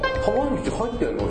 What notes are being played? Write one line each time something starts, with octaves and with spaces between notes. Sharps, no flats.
C5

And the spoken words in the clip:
浜口入ってんの？